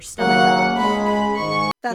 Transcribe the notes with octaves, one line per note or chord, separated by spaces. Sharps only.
D#2 C#3 F#3 A#3 F#5
C#2 C#3 G#3 B5
B5
G#2 D#3 G#3 C#6